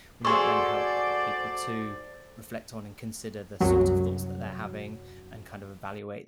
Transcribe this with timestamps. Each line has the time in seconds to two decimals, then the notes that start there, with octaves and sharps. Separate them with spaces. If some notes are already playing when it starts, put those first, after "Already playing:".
0.25 F#4 G#4 A4 C5 D5 C6 C#6
3.60 C2 F#2 F#3